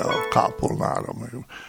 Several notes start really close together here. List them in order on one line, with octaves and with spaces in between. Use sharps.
B4 C#6 A4